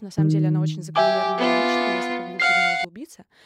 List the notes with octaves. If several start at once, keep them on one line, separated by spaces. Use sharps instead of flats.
D#3
G4 E5 G#5 D6
B3 F4
F5 F#5 F6 C7